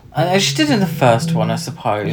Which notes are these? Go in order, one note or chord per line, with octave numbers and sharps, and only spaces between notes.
C#3
C#3
E3
E3
C3
E3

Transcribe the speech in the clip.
and she did in the first one, I suppose.